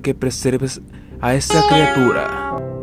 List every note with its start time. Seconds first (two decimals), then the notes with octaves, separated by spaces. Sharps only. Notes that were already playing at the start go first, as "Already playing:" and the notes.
1.50 G#4
1.70 C#4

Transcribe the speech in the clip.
que preserves a esa criatura,